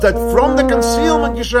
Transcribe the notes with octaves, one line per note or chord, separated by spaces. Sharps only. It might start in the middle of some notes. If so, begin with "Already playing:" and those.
A#3
C4
A#3